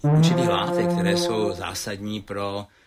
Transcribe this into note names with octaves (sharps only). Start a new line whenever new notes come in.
D3
D#3
E3
F3